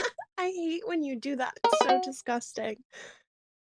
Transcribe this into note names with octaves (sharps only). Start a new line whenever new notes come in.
A#4
D#5
B4
F#4